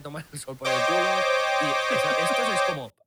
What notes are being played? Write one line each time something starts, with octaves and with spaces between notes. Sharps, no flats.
C5 C#5 D#5 G5 D6